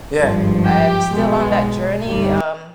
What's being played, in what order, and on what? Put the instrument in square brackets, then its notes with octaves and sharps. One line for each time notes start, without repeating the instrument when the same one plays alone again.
[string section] G#1 G2 F3
G4
B1 B2 G#3
G1 G2 D#3 G3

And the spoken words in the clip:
yeah I'm still on that journey. Um,